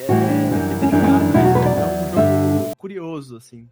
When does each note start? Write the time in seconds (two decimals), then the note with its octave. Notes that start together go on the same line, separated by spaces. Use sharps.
0.09 A2 E3 G3 F#4
0.29 D4
0.51 F#2 E3 G3
0.82 C#4
0.91 F#2 E3 G3 D4
1.02 B3
1.07 C#4
1.20 D4
1.34 E2 B2 F#3 E4
1.45 F#4
1.55 B4
1.65 D5
1.76 E2 B2 F#3
2.16 G2 D3 G3 E5